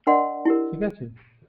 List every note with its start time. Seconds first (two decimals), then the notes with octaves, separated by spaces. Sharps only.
0.07 D4 A#4 D5 D#5 F#5 C6
0.45 E4 G4 A#4